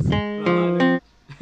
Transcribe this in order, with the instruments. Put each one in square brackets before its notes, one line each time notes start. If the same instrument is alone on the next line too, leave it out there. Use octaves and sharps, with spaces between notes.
[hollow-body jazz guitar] G#3
F3
C4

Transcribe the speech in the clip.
Pra lá, né?